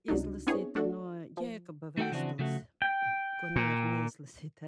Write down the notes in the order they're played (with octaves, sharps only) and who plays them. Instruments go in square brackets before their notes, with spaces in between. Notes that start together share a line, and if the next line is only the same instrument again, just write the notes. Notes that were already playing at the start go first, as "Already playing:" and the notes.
[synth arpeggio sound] C#2 C3 F#3 D4 D#4
B3 C4 D4 E4 G#4 C#5
A3 D4 F#4 A4
F3
[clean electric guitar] A3 D#4 F#4 A4 F#5 G5
C#3 E3 F3 C4 D4 F#4
C#3 F3 A3 F#4
[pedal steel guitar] G5
[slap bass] A#2